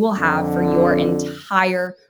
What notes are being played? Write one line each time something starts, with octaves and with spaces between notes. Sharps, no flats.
F2 D3